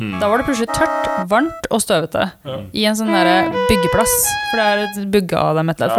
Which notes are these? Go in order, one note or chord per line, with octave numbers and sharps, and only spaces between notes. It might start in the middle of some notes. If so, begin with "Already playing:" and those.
E5 G#5 C#6 D6
C#4 D#4 D#5 E5
E5
E4
B4
G#5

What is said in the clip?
Da var det plutselig tørt, varmt og støvete. Ja. I en sånn der byggeplass. For det er et bygge av dem, et eller annet.